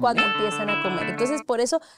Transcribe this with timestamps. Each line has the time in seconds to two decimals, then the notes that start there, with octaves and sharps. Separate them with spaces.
0.18 D3 A4
0.35 D3
0.52 D3
0.69 E4
0.84 D3
1.01 A3
1.18 A3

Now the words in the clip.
cuando empiezan a comer. Entonces, por eso,